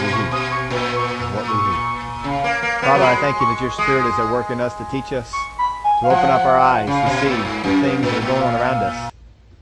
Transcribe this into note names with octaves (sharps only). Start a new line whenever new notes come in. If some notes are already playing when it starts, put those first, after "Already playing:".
Already playing: B2
C#6
B2 D#6
C#6
A#2
C#6
C#6
C#3
A#3
A#3
B3
F#3
G#3 B5
C#6
G#3 D#6
C#6
B5
G#5
F5
F3 F#5
C#3
B2
A#2
G#2
F#2
F#2
A#2
A#2
F5